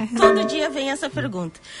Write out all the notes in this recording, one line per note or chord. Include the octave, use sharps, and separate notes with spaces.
G4 A4 C#5 D#5 E5